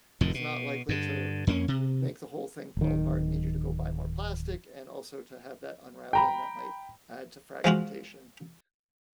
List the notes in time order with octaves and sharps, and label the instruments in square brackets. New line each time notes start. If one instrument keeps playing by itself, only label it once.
[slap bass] F1 F2 A2 D#3
B2
G2 D3
F2 A#3 B3 C#4
C3
[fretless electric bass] D1 D#3
[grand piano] G5 A#5 B5
[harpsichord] F3 G#3 F4 F#4